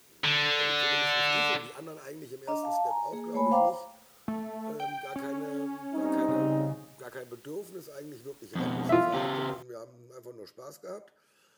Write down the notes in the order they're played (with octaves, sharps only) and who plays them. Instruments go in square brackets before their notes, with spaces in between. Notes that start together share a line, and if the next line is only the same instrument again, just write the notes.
[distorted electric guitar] D3
[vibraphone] D4 D#5 A#5
F5 A5
G#5 A#5
A#3 G#4
A3 A#3 C#5 G#5 B5
C5 F5 G5 A#5 D6
[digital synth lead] A3
G5
C#4
[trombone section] G3 C4 D#4
[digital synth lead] C#3
[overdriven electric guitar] F2 B2
[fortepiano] F4 E5
[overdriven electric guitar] C#3 G4